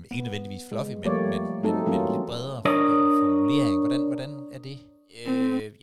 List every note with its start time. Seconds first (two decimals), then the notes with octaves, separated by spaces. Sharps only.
0.11 B3
0.72 G#3
1.04 F3 G3 A3 A#3 C#5 D5
1.63 F#3 A3 C4 D#4 A4
1.86 E3 F#3 G3 A#3 C#4 F4
2.65 D4 A#4 C#5 D#5
5.25 C4